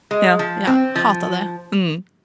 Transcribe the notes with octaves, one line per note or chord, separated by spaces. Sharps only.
G#3
F3
C4
F3